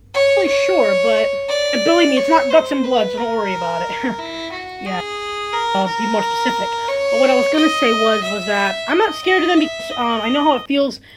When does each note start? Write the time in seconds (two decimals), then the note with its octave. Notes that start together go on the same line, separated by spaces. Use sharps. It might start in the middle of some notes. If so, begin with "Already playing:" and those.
0.14 C#5
0.48 C#5
1.49 D5
2.17 C#5
2.50 C5
2.83 B4
3.17 A#4
4.19 E4
4.52 F#4
4.86 G#4
5.53 A#4
5.86 A#4
6.88 C#5
7.56 D#5
8.23 E5
8.90 D#5
9.24 D#5
9.57 E5
9.91 D#5